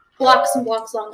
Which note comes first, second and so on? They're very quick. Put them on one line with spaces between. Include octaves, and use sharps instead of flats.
G5 D5 C#5 F5